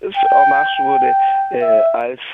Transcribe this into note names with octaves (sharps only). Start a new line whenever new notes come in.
G5
G5
E5